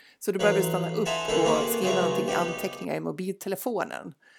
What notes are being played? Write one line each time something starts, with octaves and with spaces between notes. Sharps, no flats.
A1 F#3 B4 F5
D#4 F4 E5 F#5 G#5 A5
D3 A#3 D#4 E4 A4 B4
A#3 C4 F4 F#4 G#4 B4
C#2 F#3 F4 G#4 E5 C#6
B3 D#4 G4